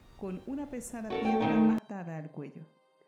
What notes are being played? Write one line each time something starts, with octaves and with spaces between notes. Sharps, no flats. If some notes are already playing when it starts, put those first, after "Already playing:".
F#4 A4 A#4
A3 G5
D#3 C4 D#4